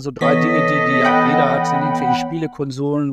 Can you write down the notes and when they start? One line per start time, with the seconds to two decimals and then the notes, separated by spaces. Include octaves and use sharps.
0.21 E3 B3 A4 C#5 D#5 B6
1.04 F#5 G5 B5